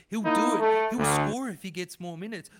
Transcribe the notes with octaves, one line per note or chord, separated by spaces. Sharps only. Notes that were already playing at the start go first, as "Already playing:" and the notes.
A#3 D#4 E4
A3
D2